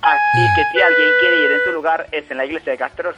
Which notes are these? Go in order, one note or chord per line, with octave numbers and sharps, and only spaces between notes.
G#5
B4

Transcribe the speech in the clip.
Así que si alguien quiere ir en su lugar, es en la iglesia de Casteros